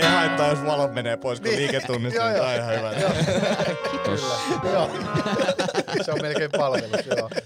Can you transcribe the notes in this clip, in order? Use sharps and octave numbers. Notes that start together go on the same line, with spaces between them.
C#4 F#4 B4 E5 F5
A#4 C5 D5
E2 F3 C#5
C4 G5 G#5 D6
G#2 D3 D#3 A3 F#4 C#5 F5
G#3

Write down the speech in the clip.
Ei haittaa, jos valot menee pois, kun liiketunnista, Joo, niin joo. tämä on ihan hyvä. Kiitos. Kyllä, joo. se on melkein palvelus, joo.